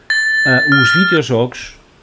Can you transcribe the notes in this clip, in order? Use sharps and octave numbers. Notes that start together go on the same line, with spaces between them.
A6
F6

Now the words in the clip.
uh, os videojogos,